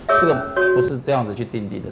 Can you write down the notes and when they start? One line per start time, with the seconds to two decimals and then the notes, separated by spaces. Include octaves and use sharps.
0.09 G#4 C#5 E5 E6
0.32 C#4
0.56 F#4 C#5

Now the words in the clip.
这个不是这样子去定义的。